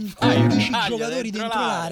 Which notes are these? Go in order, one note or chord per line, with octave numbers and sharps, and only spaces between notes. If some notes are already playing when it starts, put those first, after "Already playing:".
B2
A#2
G#2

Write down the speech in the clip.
Fai un 15 taglio giocatori dentro dentro, l'area.